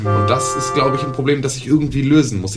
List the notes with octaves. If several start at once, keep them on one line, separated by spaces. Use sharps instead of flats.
F3 G4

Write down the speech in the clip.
Und das ist, glaube ich, ein Problem, das ich irgendwie lösen muss.